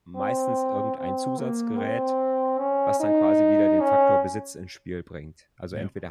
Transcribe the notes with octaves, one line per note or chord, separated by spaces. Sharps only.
C4
C4
A#3
C4
C#4
D#4
C#4